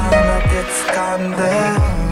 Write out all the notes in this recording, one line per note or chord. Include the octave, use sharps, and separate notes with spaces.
D#5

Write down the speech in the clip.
な手掴んで